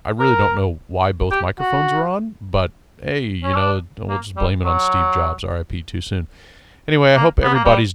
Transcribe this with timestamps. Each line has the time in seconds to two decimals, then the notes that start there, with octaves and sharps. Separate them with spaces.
0.20 A#4
1.31 G4
1.59 F#4
3.44 C#4
3.54 D4
4.09 A#3
4.37 G3
4.64 F#3
7.16 A#3
7.43 B3
7.55 A#3
7.65 G3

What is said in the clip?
I really don't know why both microphones are on, but hey, you know, we'll just blame it on Steve Jobs, RIP too soon. Anyway, I hope everybody's